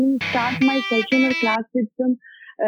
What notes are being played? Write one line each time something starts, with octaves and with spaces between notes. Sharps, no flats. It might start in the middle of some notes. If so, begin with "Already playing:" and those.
G2 E3
G4
E4
E4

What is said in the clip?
start my session और class with some